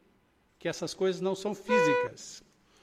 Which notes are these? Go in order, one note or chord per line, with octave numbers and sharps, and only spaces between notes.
B4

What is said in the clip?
que essas coisas não são físicas.